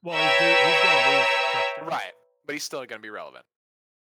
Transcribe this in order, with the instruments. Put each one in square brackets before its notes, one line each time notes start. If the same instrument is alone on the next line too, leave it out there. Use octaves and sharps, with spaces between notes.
[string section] B4 C#5 E5 G5 A#5 E6